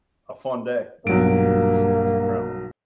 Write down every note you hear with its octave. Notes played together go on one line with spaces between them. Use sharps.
B1 G2 F#3 A#3 D7